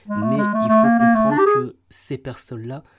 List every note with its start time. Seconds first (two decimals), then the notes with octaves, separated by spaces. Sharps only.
0.08 G#3
0.23 A3
0.38 G#3
0.54 A3
0.69 A3
0.84 A#3
0.99 A#3
1.15 A3
1.31 D4
1.39 G4
1.46 G#4